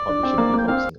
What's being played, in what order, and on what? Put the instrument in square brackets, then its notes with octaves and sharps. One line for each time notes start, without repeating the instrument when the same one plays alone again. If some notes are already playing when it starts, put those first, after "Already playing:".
Already playing: [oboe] D5
[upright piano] D4
C4
A#3
[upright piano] A#3 [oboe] G5
[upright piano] C4 [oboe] F5